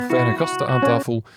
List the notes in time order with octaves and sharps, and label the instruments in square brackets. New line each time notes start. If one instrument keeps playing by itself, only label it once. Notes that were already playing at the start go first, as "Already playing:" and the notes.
Already playing: [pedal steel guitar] B3
[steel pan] E4 [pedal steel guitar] F#4
[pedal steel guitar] F#4
F#4
[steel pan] C#4 C#5